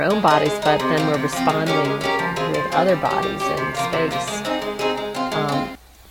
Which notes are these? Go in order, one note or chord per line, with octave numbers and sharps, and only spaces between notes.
G#3
D#4 G#4
G#3
D#4 G#4
C3
F3 C4
C3
F3 C4
G#3
C#4 G4 A#4
G#3
C#4 G4 A#4
F3
C4 F4 G#4
F3
C4 F4 G#4
G3
C#4
G4
G3
C#4 G4
C3
F3 A#3 F4
C3
F3 A#3 F4
G#3
C4 D#4 G#4
G#3
C4 D#4 G#4
G#3
C4 F4
G#3
C4 F4